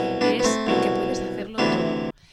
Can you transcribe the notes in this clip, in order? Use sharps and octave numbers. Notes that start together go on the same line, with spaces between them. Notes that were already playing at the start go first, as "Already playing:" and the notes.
Already playing: C2 B2 F#3
B3 D4
B3
A3 C4
C2 B2 F#3
D2 C3 E3 B3 D4